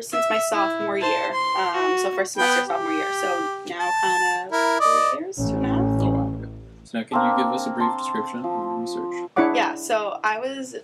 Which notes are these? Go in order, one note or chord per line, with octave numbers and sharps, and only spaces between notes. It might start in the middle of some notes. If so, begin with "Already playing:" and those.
E5
E4
C5 A5
C6
F#4
B3 G5 B5
G4
A5
E4 A#4
D5 D#5
A1 C#4
A#3 C4 D4
A5 C6
F3
D4 E4 G#4 C#5 F#5 D6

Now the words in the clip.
since my sophomore year, um, so first semester sophomore year. So now kind of three years, two and a half. Oh, wow, okay. So now can you give us a brief description of your research? Yeah. So I was